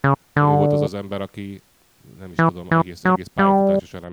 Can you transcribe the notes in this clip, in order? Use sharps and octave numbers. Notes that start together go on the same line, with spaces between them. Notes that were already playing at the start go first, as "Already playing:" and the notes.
C#3
D3
E3
E3
F#3
G3